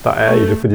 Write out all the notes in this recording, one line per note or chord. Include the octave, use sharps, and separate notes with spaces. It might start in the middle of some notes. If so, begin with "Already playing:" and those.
A3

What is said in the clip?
der er i det, fordi